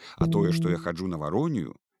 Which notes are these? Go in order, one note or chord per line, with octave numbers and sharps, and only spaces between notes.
E3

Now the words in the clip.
А тое што я хаджу на варонію